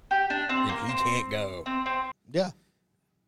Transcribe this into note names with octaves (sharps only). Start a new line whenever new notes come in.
G4
D4
C4
A#3
C4
C4
C4